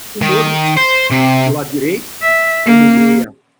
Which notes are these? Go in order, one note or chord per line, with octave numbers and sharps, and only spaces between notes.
D#3
C5
C3
E5
A#3